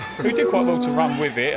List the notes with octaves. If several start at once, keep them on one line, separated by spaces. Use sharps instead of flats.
B3
A#4
F#4
B3